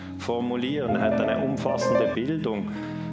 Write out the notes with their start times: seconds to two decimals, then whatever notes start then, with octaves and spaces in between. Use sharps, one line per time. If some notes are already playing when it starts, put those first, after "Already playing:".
Already playing: E3
0.88 F1 F2 C3 F5
1.00 E5
1.11 D5
1.23 E5
1.69 D5
1.81 C5
1.95 D5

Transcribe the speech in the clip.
formulieren, er hat eine umfassende Bildung.